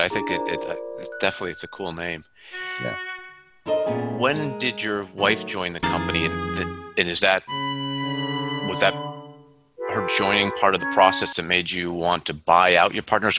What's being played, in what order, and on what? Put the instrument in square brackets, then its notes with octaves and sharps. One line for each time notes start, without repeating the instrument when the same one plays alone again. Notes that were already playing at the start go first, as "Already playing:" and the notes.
[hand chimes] D4 E4 G#4 A#5
F4 A#4 C5 D5
F#6
[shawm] F#4
[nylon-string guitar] D4 A4 A#4 C5 D#5
A#2 A3 B3 C#4 G#4
G#3 A#4
D#3 F#3 A3
[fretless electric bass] F2 D#3 E3 [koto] A#3 F5 A5 [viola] G#4
[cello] C#3 [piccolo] B5
[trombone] D3
[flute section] F4 G4 A4 B4
C#4 A#5 C#6 G#6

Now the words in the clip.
I think it, it, uh, it definitely it's a cool name. Yeah. When did your wife join the company, and and is that was that her joining part of the process that made you want to buy out your partners?